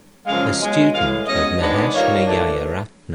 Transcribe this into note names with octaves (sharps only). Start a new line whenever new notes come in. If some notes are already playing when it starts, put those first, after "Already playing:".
F#2 C#3 F3 G#3 F5
B2 G#3 C#4
A2 E3 G#3 F5
B2 G#3 C#4 D#5
G#2 D#3 G#3 B3 D4
A#2 G3 A#3 D#4 C#5
A2 E3 A3 D4